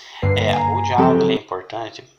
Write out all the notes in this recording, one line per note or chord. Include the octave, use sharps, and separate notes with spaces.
G2 D3 A#3 B4 C7
G#5 A#5
C#3 F3 F#3 C4 G4 A4